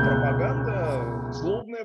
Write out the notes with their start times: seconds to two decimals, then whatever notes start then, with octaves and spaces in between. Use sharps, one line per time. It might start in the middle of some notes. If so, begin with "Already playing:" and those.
Already playing: C#2 B2 F#6 G6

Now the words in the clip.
пропаганда, злобная